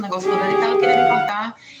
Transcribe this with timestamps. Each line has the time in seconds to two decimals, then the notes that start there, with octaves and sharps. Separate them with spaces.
0.23 G4 G#4
0.83 F5 F#5